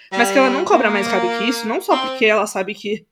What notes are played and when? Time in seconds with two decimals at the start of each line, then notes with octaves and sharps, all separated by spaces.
0.13 G3
0.73 A#3
1.91 C4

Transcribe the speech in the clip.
mas que ela não cobra mais caro que isso, não só porque ela sabe que